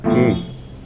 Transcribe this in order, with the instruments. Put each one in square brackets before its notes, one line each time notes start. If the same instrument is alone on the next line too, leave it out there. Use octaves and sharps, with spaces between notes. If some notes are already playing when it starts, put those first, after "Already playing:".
[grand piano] A2 F3 A3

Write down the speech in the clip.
Hmm.